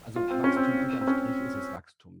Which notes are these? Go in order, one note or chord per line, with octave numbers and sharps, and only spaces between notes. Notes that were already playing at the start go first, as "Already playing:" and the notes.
F4
C4
C#4
C4
C4
C#4